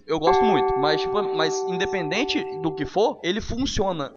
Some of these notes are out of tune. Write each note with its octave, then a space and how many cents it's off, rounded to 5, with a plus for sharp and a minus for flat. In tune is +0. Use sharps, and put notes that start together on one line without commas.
G4 -30 F#5 +0 A5 +0